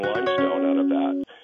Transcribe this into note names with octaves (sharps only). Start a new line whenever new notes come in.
F#4
F#4
C#5
C#4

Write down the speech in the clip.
limestone out of that